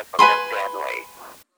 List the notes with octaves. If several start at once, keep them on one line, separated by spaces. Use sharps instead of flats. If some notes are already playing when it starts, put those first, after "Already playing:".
B4 G#5 B5 C6